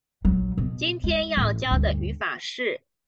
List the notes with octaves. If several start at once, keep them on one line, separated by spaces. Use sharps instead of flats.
A#1 F#3
B2
G#3
A1
D2 G2